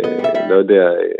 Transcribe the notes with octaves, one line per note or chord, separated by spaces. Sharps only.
B3 D#5
G3
E5
G3 E5